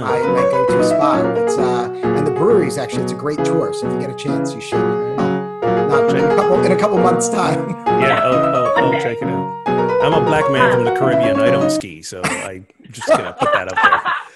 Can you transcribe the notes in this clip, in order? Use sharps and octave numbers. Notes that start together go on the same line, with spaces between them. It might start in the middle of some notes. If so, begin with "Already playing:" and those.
A#4 A#5
C#3 F#3 B4 B5
C#5 C#6
B4 B5
A#2 F#3 B4 B5
D#4 D#5
E4 E5
D#4 D#5
A#2 F#3 C#4 C#5
A#3 A#4
A#3 A#4
G#4
B2 F#3 F#4
A#2 F#3 G#4
G#4
F#4
G#4
A#2 F#3
B2 F#3
C#3 E3 G#4
B2 F#3
C#3 E3
A#2 F#3 G#4
C#3 F#3
A#2 F#3 A#3 A#4
G#4
A#3 A#4
C#3 F#3
A#3 A#4
G#4
G#4
B2 F#3
B2 F#3 A#3 A#4
C#3 E3
A#2 F#3 G#4 G#5
E5 E6
E5 E6
C#3 E3 D#5 D#6
E5 E6
D#5 D#6
C#5 C#6
C#3 E3 A#4 A#5
C#3 F#3
B2 F#3 G#4 G#5
A#4 A#5
B4 B5
A#4 A#5
A#2 F#3 G#4 G#5
A#4 A#5
C#5 C#6
B2 F#3 B4 B5
A#4 A#5
F#4 F#5
C#3 E3 E4 E5
E4 E5
C#4 C#5
C#4 C#5
C#3 F#3 C#4 C#5
D#4 D#5